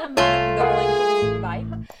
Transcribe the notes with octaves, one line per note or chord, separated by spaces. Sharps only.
C2 A3 F4 C#5 G#5 C6
G#4 A#4 F5 F#5
A1 A2